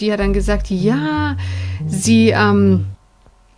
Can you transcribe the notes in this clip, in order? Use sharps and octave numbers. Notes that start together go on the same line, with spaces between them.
G1
D#3
F#2
D#3
G#2
G2